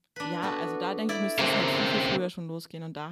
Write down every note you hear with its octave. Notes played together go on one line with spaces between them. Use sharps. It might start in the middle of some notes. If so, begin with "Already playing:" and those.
D4 B4
B3 F#4 A4
E4 D5
C#3 A#3 C4 D4 C5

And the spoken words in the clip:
ja, also da denke ich, müsste es halt viel, viel früher schon losgehen und da